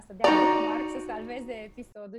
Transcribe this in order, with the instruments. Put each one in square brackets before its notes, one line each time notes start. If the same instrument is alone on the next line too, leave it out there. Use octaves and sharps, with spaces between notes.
[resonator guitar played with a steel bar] D#4 F#4 A#5 [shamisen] D5